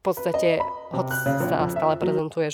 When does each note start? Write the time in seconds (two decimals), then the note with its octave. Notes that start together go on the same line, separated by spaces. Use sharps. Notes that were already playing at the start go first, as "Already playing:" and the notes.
0.17 B4
0.34 D#5
0.60 B5
0.93 C3
1.11 F#6
1.26 C#3
1.40 A#1
1.60 F2
1.76 E5
2.02 F#3